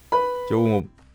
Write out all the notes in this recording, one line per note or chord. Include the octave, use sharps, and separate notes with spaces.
B4 B5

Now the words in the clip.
就问我